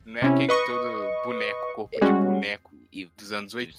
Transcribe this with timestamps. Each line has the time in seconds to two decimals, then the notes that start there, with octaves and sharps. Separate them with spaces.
0.22 C3 C#4 E4
0.49 B4 D#5 C#6
2.01 G3 G#3 C#4 F#4